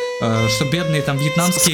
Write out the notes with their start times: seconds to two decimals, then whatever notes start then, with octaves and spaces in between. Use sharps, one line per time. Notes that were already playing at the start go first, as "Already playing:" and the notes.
Already playing: B4
0.34 C5
0.75 C#5
1.16 C5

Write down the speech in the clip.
э, что бедные там вьетнамские...